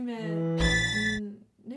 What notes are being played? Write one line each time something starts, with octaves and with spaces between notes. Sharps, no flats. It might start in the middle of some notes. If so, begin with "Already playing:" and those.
E3
A#1 A6 B6